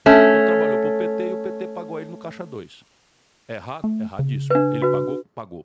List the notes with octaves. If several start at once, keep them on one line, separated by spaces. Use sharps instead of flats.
A3 C#4
A3
C#3
D4 B4
F#4 B4